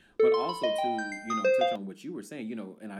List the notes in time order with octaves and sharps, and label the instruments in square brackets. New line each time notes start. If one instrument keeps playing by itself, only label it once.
[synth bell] A4
C6
B5
D#5
G5
G6
C7
D#6
C5
F5